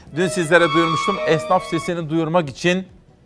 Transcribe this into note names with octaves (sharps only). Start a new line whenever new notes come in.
D#5 E5
A#4 C#6 D6 E6
A#3 D#5 D6
E5 C#6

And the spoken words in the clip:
Dün sizlere duyurmuştum. Esnaf sesini duyurmak için